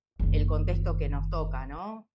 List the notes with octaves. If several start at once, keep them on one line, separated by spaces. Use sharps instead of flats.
F#1 D#3